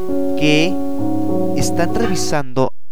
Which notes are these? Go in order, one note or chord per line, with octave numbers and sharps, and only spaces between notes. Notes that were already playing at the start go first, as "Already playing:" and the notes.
Already playing: F#3 F#4
C#4
C#4
C#4
G#2
F#3
G#2
F#4